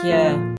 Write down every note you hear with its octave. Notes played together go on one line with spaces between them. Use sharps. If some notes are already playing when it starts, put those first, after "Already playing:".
Already playing: F4
F3 A3
A#2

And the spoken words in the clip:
je